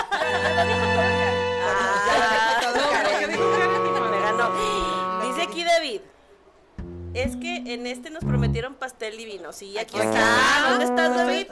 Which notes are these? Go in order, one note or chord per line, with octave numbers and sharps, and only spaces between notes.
F#2 A#3 B4 A5
A#2 C#3 F#3
F2
B3
C#2
A2
B3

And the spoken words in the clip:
ya, lo dijo todo Karen. Ah, ya lo dijo todo No, lo que Karen. dijo Karen igual. me ganó. Lo Dice aquí dijo. David. Es que en este nos prometieron pastel divino. Sí, aquí, Aquí está. está. ¿Dónde estás, Pastel- David?